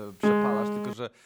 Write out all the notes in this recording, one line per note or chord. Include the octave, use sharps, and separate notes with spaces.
G#3